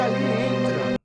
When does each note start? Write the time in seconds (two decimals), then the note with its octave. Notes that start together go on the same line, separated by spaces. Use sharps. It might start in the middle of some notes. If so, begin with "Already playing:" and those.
Already playing: B2 G3 C5 D#5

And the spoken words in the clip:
aí entra,